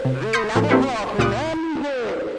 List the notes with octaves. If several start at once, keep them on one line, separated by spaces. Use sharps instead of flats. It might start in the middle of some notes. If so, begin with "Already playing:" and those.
C3
B5 C6 D#6 G6 A#6 C#7
A2 F3 A3 A#3
A#3 C4 E4 G4 B4 C#5
C#2 A#2 F4 D6 D#6 F#6